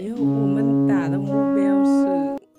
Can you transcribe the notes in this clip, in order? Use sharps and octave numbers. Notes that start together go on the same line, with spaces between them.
C#3
C#4